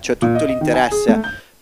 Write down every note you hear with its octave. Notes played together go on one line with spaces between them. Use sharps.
A#2
D#5
D#5
D#3
G#5
G#4
A3
G6